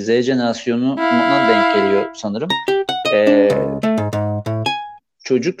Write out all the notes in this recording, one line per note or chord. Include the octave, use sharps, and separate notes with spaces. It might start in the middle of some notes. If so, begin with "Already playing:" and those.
E4 F5
A#5
G4
F#5
D#5
D4
C#2
A3
G#2
G#2
A2
G#5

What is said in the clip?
Z jenerasyonuna denk geliyor sanırım. E, çocuk